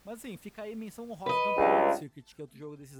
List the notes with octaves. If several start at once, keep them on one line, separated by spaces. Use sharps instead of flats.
B4 D#5
C#2 G2